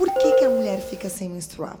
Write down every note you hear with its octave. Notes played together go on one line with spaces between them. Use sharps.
G5
C5
A#4
C5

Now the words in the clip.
Por que, que a mulher fica sem menstruar?